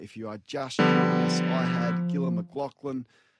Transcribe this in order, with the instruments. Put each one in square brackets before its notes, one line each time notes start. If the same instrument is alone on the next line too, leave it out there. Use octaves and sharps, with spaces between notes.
[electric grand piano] D3 G3 B3 [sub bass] F3